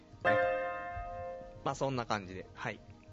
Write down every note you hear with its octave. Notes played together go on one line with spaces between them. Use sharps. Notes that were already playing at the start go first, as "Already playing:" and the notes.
C5 D#5 F5 G6 A6